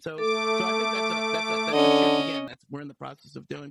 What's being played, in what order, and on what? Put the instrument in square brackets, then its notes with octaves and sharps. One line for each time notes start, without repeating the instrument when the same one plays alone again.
[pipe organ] A3 D6 [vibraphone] A4
[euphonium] D3 [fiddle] C#4 D#5